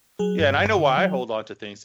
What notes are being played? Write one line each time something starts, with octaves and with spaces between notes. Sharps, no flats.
F#3 G#4
G2
G2
D3
F#3